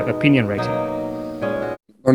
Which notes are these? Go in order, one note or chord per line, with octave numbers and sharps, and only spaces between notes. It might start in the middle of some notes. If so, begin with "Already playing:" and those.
Already playing: B2 G#3 B3 D#4
B2 F#3 A#3 D#4
A#2 G#3 B3 C#4
F#4